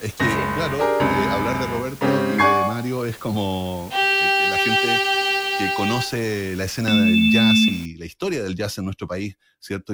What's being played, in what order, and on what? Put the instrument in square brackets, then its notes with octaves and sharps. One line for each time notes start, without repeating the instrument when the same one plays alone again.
[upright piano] F#1 C#2 A#6
D4 G4 G#4 A#4
C#2 F#2 C3
G#2 C#3 C4 C#4 G4
D5 F#5 G#5 C#6 G#6 C7
[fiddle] G4 G5
[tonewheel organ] A3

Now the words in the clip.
Es que, sí. claro, eh, hablar de Roberto y de Mario es como que la gente que conoce la escena del jazz y la historia del jazz en nuestro país, ¿cierto?